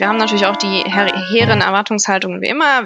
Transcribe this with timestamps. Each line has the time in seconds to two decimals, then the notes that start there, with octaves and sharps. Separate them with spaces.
0.01 D4 E4 F5
0.92 C#4 F4 A#5 F#6
1.20 C#5
1.40 G#2 C3 D#5 G#5 C6